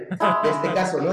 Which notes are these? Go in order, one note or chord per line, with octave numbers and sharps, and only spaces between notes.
G#3 E4